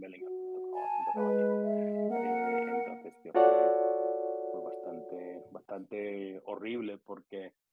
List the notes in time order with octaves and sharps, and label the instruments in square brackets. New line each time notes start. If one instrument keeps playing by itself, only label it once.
[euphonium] F#4
[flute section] G#5 A5
[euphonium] G#3 [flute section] B4
[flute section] E5
[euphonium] A#3 [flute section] A#4 F#5
[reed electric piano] F4 F#4 A4 C#5 D5 F#5